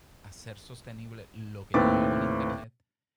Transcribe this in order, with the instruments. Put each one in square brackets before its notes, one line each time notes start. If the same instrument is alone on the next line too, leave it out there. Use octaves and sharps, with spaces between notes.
[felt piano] D#2 A2 C4 B4 D6 A6